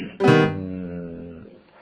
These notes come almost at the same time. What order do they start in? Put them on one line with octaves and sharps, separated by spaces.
G3 B3 D#3